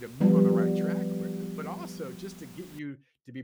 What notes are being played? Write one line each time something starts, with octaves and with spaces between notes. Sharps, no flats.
F3 G3 B3